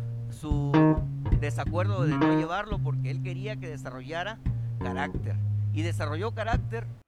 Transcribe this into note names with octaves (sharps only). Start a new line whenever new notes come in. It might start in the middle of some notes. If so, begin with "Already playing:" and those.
Already playing: A#2
C#3
D#3
C#3
G#2
A#2
G#2
D#3
C#3
D#3
C3
A#2
F#2
G#2
A#2